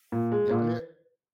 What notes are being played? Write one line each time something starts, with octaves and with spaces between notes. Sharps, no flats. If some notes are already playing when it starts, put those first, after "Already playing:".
A#2
G#3
A#2